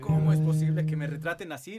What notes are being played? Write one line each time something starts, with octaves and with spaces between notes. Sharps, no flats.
D#3